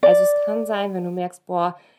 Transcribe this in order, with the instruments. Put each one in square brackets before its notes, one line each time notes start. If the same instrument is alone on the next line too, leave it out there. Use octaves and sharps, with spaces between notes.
[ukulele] D5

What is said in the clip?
Also es kann sein, wenn du merkst, boah,